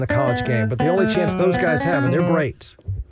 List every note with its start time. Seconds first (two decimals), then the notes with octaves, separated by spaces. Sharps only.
0.10 D4
0.28 B3
0.45 A3
0.80 B3
0.97 A3
1.15 G#3
1.28 F#3
1.41 F3
1.54 B3
1.67 B3
1.80 C#4
1.93 C#4
2.06 F3
2.19 F3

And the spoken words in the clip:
the college game. But the only chance those guys have, and they're great.